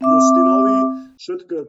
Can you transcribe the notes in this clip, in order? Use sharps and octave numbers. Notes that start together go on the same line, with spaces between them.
C4 E5 D6